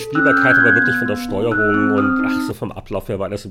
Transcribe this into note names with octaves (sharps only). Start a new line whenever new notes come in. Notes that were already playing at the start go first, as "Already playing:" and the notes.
Already playing: A4
C#4 E6 F#6
F6 G6
C#4
G6
F#6 G#6
B3 F#6 G#6
B3
B3
D#4
D#4 E6 F#6
C4
C4 D#6 F6
D#4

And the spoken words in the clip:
Spielbarkeit aber wirklich von der Steuerung und ach so vom Ablauf her war das ein